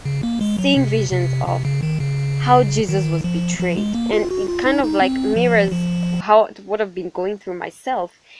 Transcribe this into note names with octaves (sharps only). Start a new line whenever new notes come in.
C#3
A#3
G#3
F#3
C3
C3
C3
C#3
D#3
C#3
D#3
F3
F3
G#3
A#3
F4
F#4
F4
D#4
D#4
C4
F3
F3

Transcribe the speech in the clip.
seeing visions of how jesus was betrayed and it kind of like mirrors how what I've been going through myself,